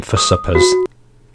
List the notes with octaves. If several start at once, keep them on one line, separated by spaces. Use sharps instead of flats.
D#6
F#4